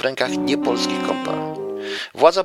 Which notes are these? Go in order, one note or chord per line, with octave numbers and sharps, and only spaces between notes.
D3 F#3 D4
F#3 C4
D#3
G#2 G4